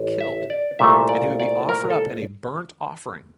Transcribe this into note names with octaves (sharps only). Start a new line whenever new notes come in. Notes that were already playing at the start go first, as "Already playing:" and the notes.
Already playing: A1
E5
D5
C2 A#2 A3 E5
D5
D5
A#4
A4